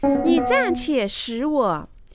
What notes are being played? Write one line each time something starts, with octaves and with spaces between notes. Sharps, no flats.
C#4
B3
C4
B3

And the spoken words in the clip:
：“你暂且使我，